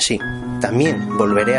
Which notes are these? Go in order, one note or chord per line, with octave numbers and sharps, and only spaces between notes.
B2 G#6
B2
B2
G#2 A#6
G#3 C#6
D#6
G#2 E6
G6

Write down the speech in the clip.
sí. También volveré